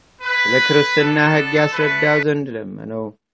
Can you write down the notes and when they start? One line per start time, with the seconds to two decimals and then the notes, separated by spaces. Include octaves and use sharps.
0.22 B3 E4 B4
0.97 B3 D4 F#4 A4
1.72 A3 D4 F#4 B4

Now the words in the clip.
ስለ ክርስትና ሕግ ያስረዳው ዘንድ ለመነው።